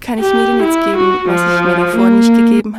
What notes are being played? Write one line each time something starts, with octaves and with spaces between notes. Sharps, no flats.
G4
E4
F#4
F3
A#3